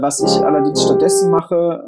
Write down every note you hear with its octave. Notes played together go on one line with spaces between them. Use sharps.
C#2 C#3 F3 G#3 G4
C2 C3 F3 G#3 G4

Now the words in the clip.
was ich allerdings stattdessen mache,